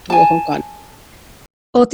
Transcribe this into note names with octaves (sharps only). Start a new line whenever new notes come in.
G#5 A5